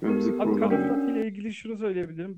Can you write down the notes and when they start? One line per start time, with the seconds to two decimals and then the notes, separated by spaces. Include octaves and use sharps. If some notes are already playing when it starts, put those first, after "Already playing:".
0.07 B3 G4 A4 A#4
0.70 C#4 D4 F#4 A#4 G5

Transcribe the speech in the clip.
Önümüzdeki Abi Call programda of vereyim. Duty ile ilgili şunu söyleyebilirim.